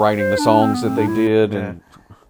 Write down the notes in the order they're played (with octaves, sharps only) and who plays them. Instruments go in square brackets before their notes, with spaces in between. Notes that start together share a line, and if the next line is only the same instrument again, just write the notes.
[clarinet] C5
D4
C4
B3
C4
D4
E4